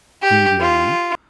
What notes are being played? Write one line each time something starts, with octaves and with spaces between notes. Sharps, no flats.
G4
F4